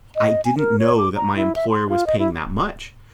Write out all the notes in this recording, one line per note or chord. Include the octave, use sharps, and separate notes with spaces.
D#5
G#5
A#4
C#5
D6
A#5
E4
E5
C6
F4
D#5
E4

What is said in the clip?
I didn't know that my employer was paying that much